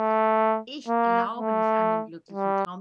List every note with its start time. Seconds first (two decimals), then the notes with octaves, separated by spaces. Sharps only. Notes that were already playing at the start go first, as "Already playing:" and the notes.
Already playing: A3
0.88 A#3
1.37 A3
2.32 G3